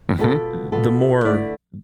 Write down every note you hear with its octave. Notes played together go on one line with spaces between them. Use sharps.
B2 B3 F4 A4
B2 B3 F4 A4
D3 A3 E4 B4 D5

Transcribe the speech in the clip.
the more